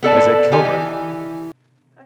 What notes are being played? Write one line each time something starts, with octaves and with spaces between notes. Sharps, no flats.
B3 A4 D5 A5
D#3 G4 G#5
E3